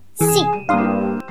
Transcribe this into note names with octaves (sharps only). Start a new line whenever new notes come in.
E3 G#4
G2 A#3 D4 F5 C6 D#6